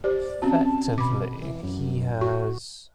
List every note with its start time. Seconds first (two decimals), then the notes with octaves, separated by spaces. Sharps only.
0.04 G4 C5 D5
0.42 C4 C#4 F#4 A5
0.98 B2 B5 D6
1.42 E3
1.63 F#2
2.21 F#4 C#6